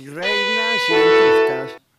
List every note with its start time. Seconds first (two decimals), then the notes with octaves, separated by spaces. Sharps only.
0.22 B4
0.91 E4 F#4 A4